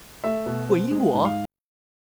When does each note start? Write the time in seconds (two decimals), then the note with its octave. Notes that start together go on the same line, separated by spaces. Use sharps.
0.24 A3 E5
0.46 B2
0.69 C4
0.91 G#3
1.14 G#2
1.25 F5